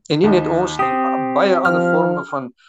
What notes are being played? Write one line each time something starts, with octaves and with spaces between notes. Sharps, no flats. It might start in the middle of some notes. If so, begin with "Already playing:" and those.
D#2 D#4
C4 G4 D#6
F3 F6